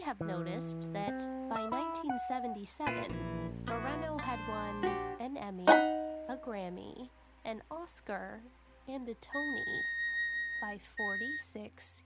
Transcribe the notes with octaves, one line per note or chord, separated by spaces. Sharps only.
E3
C4
E5
E4
F#5
A#2 E4 F4 B4
A#1 E3 E4
B3 E4 F#4
D4 C5
F#4 G4
D#4 F#5 G#5 B5
A#6
A#6